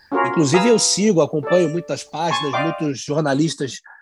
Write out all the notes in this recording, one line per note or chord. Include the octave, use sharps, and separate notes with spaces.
C#4 F4 F#4 G#4 A#4 C#5
B4 F5 G#5 A#5 D#6 E6
A4 D5
G#5 A5 C6 C#6
D5 D#5 F5 G5 C6 D6